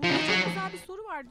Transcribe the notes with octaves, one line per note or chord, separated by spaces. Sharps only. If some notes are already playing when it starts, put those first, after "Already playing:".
F3
C#3
D#3
F#3